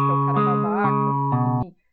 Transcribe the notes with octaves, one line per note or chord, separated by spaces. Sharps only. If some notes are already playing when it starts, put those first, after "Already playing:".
Already playing: C#3
G#3
C#3
B2